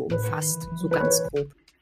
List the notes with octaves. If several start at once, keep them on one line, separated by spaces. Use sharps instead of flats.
A2 B4
D#3
E3
E3
F#3
E3 B4
C#5
B4